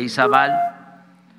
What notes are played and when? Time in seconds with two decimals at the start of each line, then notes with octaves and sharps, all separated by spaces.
0.22 G#4
0.34 F#5
0.46 F5